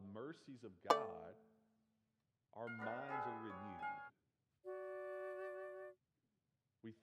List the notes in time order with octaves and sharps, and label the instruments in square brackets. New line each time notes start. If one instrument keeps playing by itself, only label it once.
[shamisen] A3 D5
[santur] F5
B3 D4 A#4 C5
G3 G#4 B4 E5
C#5
F5 G#5
[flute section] F#4 D5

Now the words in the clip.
mercies of God, our minds are renewed. We